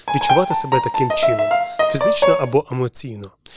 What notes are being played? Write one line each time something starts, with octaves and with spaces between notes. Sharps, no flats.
G#5
G#5
G5
A5
A#5
A5
D#5
E5
E5
F5
D#5
D5
C#5